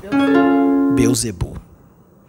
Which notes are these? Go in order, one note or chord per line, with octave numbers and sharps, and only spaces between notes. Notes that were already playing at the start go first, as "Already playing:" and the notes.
C#4
C#5
A4
F4